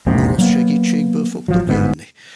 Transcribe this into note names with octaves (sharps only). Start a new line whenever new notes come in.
E1 A#1 G#2 C3
F#3 A#3 B3
G#1 F3 F#3
G1 G#2 B3